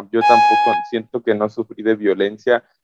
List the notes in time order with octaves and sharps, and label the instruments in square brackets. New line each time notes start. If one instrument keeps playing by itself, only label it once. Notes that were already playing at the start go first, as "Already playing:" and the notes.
[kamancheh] G#5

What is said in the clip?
yo tampoco siento que no sufrí de violencia,